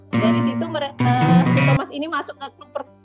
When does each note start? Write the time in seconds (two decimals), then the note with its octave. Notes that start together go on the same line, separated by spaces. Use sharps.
0.14 A#2
1.00 B2
1.22 D#3
1.28 F3
1.46 B2
1.57 C#3